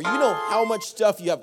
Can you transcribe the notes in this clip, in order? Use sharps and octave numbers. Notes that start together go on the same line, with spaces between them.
F4 G#4 A4 C6